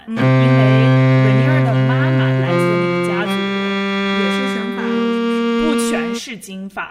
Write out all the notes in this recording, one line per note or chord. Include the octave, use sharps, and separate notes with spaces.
C3
C3
F3
G3
A#3